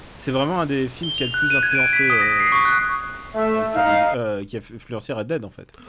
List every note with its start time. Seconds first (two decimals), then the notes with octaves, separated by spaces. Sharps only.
1.03 G7
1.18 F7
1.34 F#6
1.50 D#7
1.63 G#6
1.75 D7
1.93 B6
2.10 D#6
2.21 A#6
2.40 C7
2.52 C#6
2.65 F#6
3.35 A3 E5
3.75 D#4 F5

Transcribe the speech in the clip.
C'est vraiment un des films qui a le plus influencé. euh, Unforgiven, euh, qui a influencé Red Dead en fait.